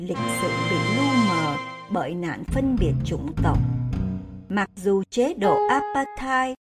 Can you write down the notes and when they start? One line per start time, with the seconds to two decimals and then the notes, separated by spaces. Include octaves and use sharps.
0.16 A#2 E3 C4 C6
2.48 E2 A#2
2.77 D2 C3
3.00 D#2
3.37 G#1 C#4
3.54 B2
3.93 F#2 B3
5.44 G#4